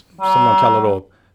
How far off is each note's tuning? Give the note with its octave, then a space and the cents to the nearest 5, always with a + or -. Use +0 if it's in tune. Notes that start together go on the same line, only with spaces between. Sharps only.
F#3 +45